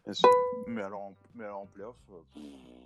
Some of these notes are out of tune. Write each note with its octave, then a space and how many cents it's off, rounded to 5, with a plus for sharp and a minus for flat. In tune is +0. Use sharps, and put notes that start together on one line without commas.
B4 +15